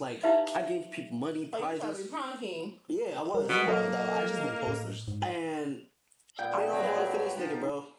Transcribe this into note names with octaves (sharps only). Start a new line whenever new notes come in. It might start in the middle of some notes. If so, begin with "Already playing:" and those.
D#4 E4 G4 B4 E5 F5
G3 A#4
B2 F#4 D#6
F#3 A#3 A4 D#5
A2
G#2
A#2 B3 D5 G5
B2 F#3 C4 G4
F3 D#4